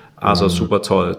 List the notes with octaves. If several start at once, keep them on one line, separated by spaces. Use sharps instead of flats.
F2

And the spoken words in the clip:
Also super toll.